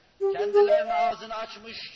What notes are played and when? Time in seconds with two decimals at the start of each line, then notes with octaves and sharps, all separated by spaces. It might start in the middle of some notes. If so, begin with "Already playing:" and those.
0.20 G4
0.37 G#4
0.53 G#4
0.69 D#5
0.86 F5